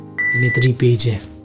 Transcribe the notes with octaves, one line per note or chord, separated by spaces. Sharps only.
B6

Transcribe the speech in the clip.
ဒီနေ့သတိပေးခြင်း